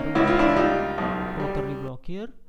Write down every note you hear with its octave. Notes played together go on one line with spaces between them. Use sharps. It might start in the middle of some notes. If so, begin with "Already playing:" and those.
Already playing: A#3 C#4 D#4
C#2 E4
F4
D4 E4
G3 D#4 F4
B1
G3